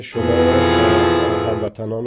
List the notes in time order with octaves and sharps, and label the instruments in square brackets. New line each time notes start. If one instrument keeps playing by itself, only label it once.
[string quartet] F2 B2 E3 F3 G#4 A4